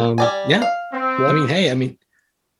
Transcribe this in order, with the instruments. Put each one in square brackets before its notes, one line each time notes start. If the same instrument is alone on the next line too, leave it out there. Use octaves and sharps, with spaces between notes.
[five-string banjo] G3 D5 G#5
F5
[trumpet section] C4